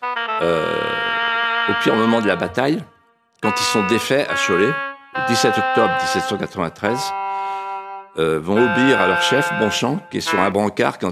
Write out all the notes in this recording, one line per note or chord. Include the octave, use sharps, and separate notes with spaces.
B3
A#3
A3
A#3
B3
C#4
C4
G3
F3
E3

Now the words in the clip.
euh, au pire moment de la bataille, quand ils sont défaits à Cholet, le 17 octobre 1793, euh, vont obéir à leur chef, Bonchamp, qui est sur un brancard, qui est en